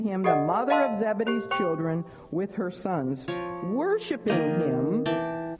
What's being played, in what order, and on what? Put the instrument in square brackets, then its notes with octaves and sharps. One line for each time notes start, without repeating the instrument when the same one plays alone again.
[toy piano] G4 A4 D5 D#5 F#5
D#5 F5 A5 C6 E6
G4 C5
C5 G5 C#6
[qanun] F3 C#5
D#3 A#3 D#5
E3 G5 A5 D6